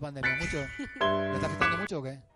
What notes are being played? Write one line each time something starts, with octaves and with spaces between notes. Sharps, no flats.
F#6 A6 B6 C#7 D7
G2 E5 C6 G#6 G7
D6 F#6 G#6 B6 C#7 E7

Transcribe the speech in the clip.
pandemia? ¿Mucho? ¿Le está afectando mucho o qué?